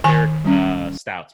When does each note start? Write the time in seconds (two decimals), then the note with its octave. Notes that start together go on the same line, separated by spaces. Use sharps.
0.04 D#3 G#5
0.44 G3 C#4